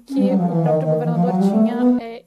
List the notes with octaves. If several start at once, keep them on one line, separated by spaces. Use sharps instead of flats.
C#4
G3
F#3
F3
E3
D#3
D#3
E3
F3
F#3
G3
A3
A#3
B3